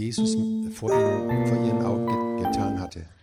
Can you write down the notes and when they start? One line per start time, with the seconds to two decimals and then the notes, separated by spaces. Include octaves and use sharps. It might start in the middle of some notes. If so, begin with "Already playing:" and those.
0.18 A3
0.88 G4 D#5 A#5
1.04 A#2
1.29 B2 A5
2.08 B5
2.45 A1 G5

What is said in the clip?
Jesus vor ihnen, vor ihren Augen get- getan hatte.